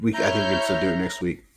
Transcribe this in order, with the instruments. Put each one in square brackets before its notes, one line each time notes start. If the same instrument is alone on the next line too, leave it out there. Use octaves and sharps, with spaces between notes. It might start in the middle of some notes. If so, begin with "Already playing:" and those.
[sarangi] E4 [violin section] C#5 F6 G6 [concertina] A#5